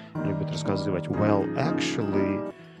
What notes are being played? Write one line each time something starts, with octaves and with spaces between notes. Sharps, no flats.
D#3 G3 A#3
D#3 G3 A#3
C#3 F3 A#3 D#4
C#3 F3 A#3 D#4
G3 A#3 D#4 G4